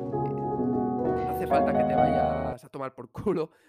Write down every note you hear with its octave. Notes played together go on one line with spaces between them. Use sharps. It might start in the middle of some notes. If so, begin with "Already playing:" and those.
Already playing: C#2 B2 G#3 C#4 F#4 G#4 A#4 C#5
C#2 F4 G#4
F#4
G#4
B2 G#3 C#4 F#4
F#4
B4
D#2 F#4 A#4
D#3 G#3 B3 C#5 F5
D#5 F#5
D#2 D#5 F#5